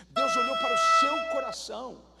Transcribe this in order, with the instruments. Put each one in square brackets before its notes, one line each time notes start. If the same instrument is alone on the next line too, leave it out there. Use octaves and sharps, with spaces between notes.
[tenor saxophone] E5